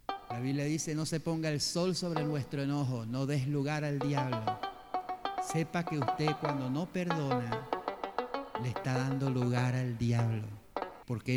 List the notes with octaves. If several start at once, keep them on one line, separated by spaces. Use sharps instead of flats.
G4
F#4
B3
B3
D4
E4
F#4
G4
F#4
F#4
G4
F#4
G4
F#4
E4
F#4
G4
E4
D4
C#4
B3
A3
F#3
G3
G3
B3
C#4
A3
G3
B3
B3
A3
G3
F#3
G3
G3
F#3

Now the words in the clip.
La Biblia dice, no se ponga el sol sobre nuestro enojo, no des lugar al diablo. Sepa que usted cuando no perdona, le está dando lugar al diablo, porque